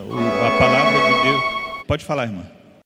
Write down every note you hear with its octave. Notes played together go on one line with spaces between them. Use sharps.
A3 B3 C#4 G#4 E5 C#6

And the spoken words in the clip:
O, a palavra de Deus. Pode falar, irmã.